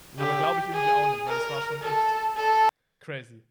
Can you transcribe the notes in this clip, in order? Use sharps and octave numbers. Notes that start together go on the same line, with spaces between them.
G4
G#4
A#4
A4
A4